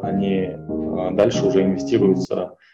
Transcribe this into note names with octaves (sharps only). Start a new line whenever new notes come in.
D#2 D#3 G#3 F5
D#2 D#3 G#3
C#2 C#3 F3 D#5
C#2 C3 F#3